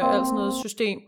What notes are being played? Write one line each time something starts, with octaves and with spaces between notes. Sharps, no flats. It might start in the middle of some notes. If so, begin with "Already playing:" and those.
Already playing: A#3 C4